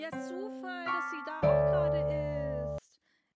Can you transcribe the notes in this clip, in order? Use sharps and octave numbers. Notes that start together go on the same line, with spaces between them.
C4
A5 C#6 D6 F6 B6
D2 A3 D5 E5